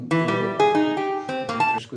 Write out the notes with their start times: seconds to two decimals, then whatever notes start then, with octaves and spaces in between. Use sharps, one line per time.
0.11 E3
0.28 G3
0.60 G#4
0.75 D#4
0.97 G4
1.29 C4
1.49 A#3
1.60 A5